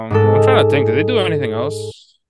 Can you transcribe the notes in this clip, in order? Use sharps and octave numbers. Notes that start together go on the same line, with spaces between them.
G#2 G#3 A4